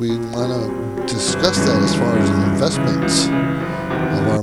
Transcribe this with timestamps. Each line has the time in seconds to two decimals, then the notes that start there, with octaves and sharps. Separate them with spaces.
0.09 A#2
0.39 G3 C4
0.69 A#2
0.97 G3 C4
1.27 G1
1.57 G2 E3 G#3 C#4
1.85 G1
2.14 G2 E3 G#3 C#4
2.44 C#2
2.74 C#3 E3
3.02 C#2
3.32 C#3 E3
3.61 F#1
3.90 E2 C3 D#3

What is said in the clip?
we want to discuss that as far as an investment of our